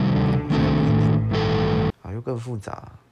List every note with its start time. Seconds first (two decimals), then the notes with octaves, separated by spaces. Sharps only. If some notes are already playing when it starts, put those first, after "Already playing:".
Already playing: C3 D#3 G3
0.09 D2 D3
0.50 C2 C3 D#3 A3 D4 A4
0.90 A1 A2
1.31 G2 D#3 A3 D4 A4